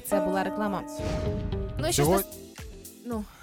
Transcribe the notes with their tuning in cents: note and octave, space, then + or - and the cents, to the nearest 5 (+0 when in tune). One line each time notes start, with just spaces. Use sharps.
D4 +0 D#5 +0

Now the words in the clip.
Це була реклама. Ну що ж Сьогодні- Ну,